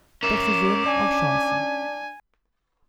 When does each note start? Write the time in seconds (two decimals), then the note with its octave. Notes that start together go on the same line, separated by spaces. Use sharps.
0.23 C#4 A#4 E5 D6
0.86 D4 G#5